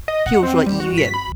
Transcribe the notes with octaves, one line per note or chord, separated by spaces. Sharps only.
D#5
F#5
C4
G3
F#4
B6
B5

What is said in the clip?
譬如说医院